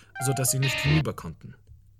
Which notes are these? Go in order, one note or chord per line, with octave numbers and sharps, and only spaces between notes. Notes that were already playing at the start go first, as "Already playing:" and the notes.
F5 G5
D#5
D4 D#4
E2 F4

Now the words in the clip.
so dass sie nicht hinüber konnten.